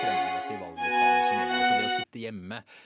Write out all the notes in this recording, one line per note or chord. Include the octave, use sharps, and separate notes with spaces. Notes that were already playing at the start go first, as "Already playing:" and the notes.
Already playing: C#4 F4 G#4 F#5
B3 F#4 G#5
F#5